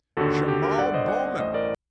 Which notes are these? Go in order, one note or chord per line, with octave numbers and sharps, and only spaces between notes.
D#2 D3 F#4 A4
G4
G4 A#4
G1 G2 D3 D5 F#5
C5 D#5
D5 F#5
A1 A2 C5 D#5
A#4 D5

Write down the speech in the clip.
Jamal Bowman,